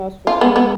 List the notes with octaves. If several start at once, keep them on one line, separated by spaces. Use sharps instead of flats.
F4
B3
B3